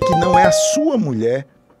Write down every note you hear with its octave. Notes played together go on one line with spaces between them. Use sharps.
C5
G5
C5
G#5
D#5